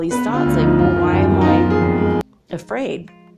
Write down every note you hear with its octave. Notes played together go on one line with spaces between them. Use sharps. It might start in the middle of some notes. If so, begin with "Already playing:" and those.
B3 B4
D3
F4
D2
D#4
F3
F#2 F4
D#3
F#2
A#3
D#4
B3 F4
F3
G#4
F2
G#3